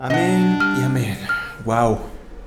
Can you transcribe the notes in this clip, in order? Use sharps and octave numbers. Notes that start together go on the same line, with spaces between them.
B2 D4 D#5 F#5
G3 F6
F6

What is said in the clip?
Amén y amén. Wow.